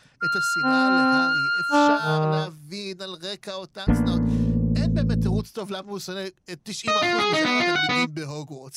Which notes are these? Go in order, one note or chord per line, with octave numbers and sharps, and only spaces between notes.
F6
C4
D4
D#3
A1 A#3 B3 D4
D#5
F4
G#4
D#4
B3
F4
F#5
B3